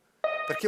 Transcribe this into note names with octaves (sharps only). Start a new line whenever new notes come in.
D#5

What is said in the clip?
Perché